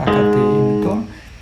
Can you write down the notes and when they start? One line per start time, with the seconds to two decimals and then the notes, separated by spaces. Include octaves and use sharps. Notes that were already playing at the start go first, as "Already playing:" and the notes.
0.07 G#2 G#3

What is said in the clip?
AKT-mTOR,